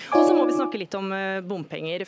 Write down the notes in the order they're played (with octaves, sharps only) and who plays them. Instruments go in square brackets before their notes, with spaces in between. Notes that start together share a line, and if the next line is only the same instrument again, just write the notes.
[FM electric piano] D#4 F4 C#5 D5 G#5 D6